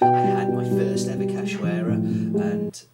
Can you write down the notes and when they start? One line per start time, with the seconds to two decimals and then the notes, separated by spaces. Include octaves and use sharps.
0.01 B2 G5
0.24 G3
0.48 B2
0.71 G3
0.95 B2
1.18 G3
1.41 G#3
1.64 F3
1.87 A2
2.11 A2
2.34 G#3